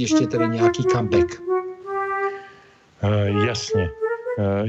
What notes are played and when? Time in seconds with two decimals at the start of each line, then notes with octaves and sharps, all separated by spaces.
0.09 D#4
0.34 E4
0.59 F4
0.84 F#4
1.09 F4
1.46 F#4
1.83 G4
3.26 A4
3.32 G#4
3.70 A4
4.01 A4
4.08 A#4
4.26 B4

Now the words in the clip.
ještě tedy nějaký comeback? Uh, jasně. Uh,